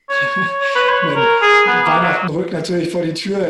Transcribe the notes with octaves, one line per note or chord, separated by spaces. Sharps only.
C#5
C#5
B4
C#5
A#4
G#4
B3
A#3
F#3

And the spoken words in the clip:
Ich meine, Weihnachten rückt natürlich vor die Tür.